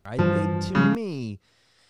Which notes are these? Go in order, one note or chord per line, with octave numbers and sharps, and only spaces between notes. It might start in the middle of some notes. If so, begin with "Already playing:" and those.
G2 E3 F3 G3
C#3 F3 G#3